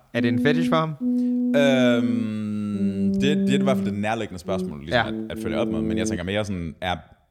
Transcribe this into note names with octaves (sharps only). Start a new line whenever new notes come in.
B3
B3
G3
F#3
A2
A2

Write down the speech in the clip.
Er det en fetish for ham? Øhm, det, det er i hvert fald det nærliggende spørgsmål, ligesom Ja. at, at følge op med. Men jeg tænker mere sådan, er,